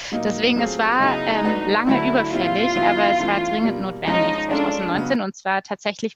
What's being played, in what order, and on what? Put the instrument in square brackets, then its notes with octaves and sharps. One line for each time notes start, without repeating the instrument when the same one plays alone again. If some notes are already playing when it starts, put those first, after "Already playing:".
[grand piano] A#2 F#3 A#3 D#4
F#3 A3 C4 F4 G#4
[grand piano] C#3 F#3 B3 E4 G#4 [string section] D#4
[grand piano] A3 D4 F#4 B4
[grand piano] D3 F#3 A3 [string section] E4
[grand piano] A#2 G3 C4 E4 [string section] F4
[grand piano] D#3 F#3 B3 E4
E3 A3 C#4
B2 G3 A#3
[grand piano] F3 G#3 C#4 [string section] D#4
[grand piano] G#3 C#4 F4 A4 [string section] D4
[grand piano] C#3 F#3 B3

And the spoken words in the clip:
Deswegen, es war ähm, lange überfällig, aber es war dringend notwendig 2019 und zwar tatsächlich